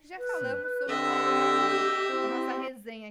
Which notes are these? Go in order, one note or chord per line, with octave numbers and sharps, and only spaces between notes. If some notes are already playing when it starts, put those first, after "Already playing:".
B4
D3 C4 G4 D#5 E5
C4 E4